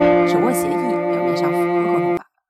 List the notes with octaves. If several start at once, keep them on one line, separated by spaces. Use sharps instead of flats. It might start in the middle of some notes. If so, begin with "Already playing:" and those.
Already playing: F3 D4
F3